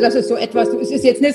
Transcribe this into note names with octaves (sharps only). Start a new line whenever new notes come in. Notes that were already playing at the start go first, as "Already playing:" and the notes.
Already playing: F4 G#4 C5
F4 G#4 C5